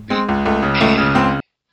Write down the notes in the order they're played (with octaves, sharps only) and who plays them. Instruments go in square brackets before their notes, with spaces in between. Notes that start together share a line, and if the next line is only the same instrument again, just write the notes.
[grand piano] G#3 C4
C#2
C#2 A3
C#3
C#2 A3
C#3
C#2 C4